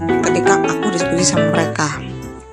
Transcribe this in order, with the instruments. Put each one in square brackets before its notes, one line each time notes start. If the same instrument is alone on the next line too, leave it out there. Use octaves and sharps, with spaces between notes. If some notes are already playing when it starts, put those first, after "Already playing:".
Already playing: [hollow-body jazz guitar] E3
[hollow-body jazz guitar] B3 [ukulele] F#4
[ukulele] E4
[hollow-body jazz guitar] B3 [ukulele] F#4
[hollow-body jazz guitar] E3 [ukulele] G4
[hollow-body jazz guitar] C#4 [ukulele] A4
[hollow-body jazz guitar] F#4
[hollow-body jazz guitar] C#4 [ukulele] C#5
[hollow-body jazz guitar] D3
[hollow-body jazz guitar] A3 [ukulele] D5
[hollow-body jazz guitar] F#4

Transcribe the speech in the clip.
Ketika aku diskusi sama mereka.